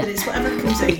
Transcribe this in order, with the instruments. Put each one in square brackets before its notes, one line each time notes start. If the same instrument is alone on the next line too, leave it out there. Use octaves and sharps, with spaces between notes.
[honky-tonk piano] D#5 A#6
D2 C#3 A#4
[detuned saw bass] G#1 [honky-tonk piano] E2 A#2 F3 [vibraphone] D#4 [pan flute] G#4
[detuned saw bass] A#3
[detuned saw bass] C2 [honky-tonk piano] B4 C5 G5 [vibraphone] A5 D#6
[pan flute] C#4 [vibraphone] E4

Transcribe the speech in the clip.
But it's whatever comes out.